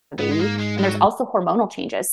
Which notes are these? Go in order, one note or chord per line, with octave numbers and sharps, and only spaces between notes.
G#2 B3
G#3
A#3
G#3
G#3
F#3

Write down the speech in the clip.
baby. And there's also hormonal changes.